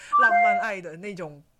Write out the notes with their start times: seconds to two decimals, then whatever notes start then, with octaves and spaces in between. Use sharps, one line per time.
0.12 D6
0.21 G6
0.30 F5